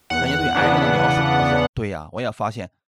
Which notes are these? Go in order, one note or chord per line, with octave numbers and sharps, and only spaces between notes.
E2 F#5
C#3 E3 B3 D4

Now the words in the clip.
人家对癌症的描述，他说：“对呀，我也发现